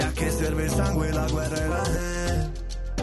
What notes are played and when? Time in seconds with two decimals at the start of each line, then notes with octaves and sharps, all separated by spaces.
0.17 A2 F3 G#3 B3 B4
0.67 C2 C3 G#3 B3
1.17 C2 B2 B3
1.67 B2 B3 C5
1.76 B4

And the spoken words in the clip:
E a che serve il sangue, la guerra e la hand.